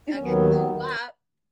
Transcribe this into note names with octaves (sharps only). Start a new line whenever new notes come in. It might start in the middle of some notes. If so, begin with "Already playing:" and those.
C#4
D#2 D#3 F#3 B3